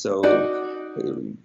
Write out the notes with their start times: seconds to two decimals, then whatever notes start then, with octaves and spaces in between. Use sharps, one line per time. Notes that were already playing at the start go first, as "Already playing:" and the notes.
0.23 D#4 F#4 D5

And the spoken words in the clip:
So uh,